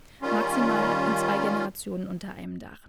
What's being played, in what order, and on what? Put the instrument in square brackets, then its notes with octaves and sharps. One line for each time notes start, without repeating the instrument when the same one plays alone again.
[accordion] D#3 G3 C#4 F4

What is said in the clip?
maximal in zwei Generationen unter einem Dach.